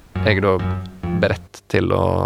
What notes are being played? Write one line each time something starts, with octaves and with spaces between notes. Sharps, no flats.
F#2
F#2
F2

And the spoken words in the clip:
jeg da beredt til å